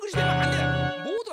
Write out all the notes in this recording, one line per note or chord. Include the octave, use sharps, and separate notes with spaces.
E2 C3 D4 C#5 F#5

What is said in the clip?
것이 되면 안 돼. 모두